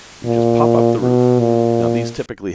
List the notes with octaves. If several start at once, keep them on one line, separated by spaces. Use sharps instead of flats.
A#2
B2
A#2